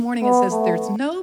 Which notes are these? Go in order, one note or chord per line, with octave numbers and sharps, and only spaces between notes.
B3
A3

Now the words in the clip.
morning. It says, There's no